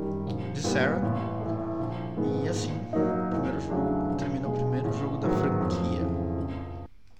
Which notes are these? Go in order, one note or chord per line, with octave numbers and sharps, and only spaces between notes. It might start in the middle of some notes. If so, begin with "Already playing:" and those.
Already playing: F#2 D#3 G3
A#1
A#2 G3 B3
A1
A2 E3 A3
A#1
G#2 D#3 G#3 B3
A#2
F#3 A#3 D#4
E2
C#3 F#3 A3 D4
B1
B2 G#3
A1
G#2 D#3 F#3 B3
F2
C#3 E3
C#2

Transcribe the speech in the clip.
de Saren. E assim, primeiro jogo termina o primeiro jogo da franquia.